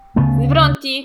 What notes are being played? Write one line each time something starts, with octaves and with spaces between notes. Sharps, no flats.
D2 C#3 A3 B3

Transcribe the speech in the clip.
Siete pronti?